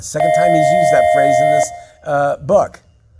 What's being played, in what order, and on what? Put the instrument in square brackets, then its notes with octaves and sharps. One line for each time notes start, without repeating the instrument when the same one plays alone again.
[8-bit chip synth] D#5 F5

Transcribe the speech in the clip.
Second time he's used that phrase in this uh, book.